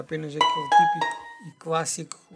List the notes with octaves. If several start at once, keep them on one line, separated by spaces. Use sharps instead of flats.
B5
G#5
A#5